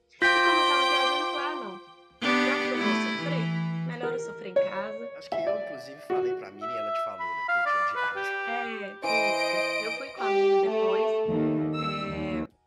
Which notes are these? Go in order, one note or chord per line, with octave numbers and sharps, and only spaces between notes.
F4 C5 G5 D6 G6 A#6 B6
B3 D4 G4
A3 E4
E3
A#4
C#5
E5
D5
F#4
E5
B5
F5
D5
B4
G4
E3 C5 D#5 D7
G4
A3
D#2
E6
D#2